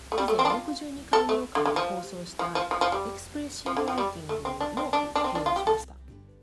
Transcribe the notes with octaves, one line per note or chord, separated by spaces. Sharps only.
A3
G3
A3
C4
D4
F4
A4
A3
D3
D3
F3
F3
F3
F3
F3
G3
F3
D3
F3
G3
A3
C4
D4
C4
D4
D4
C4
D4
F4
G4
A4